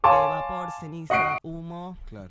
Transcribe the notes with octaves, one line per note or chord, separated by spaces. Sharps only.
C#5 F5 G#5 A5 C6 D6
D#5 F#5 C#6 C7 D7